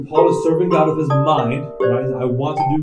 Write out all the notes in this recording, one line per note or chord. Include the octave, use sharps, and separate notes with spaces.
F4 G4 A4 A#5 C6
G4 B5 C6 E6
D5 A5 D#6
A#4 E5
G4 B4 C5 D5
G5 A5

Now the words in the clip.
Paul is serving God with his mind, right? I want to do